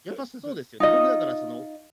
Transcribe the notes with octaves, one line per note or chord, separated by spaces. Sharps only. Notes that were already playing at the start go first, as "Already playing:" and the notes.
D#4 F4 D#5